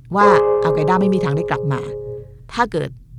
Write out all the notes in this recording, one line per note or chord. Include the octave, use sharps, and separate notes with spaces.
G#4 C5 D5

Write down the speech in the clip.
ว่าอัลไกด้าไม่มีทางได้กลับมาถ้าเกิด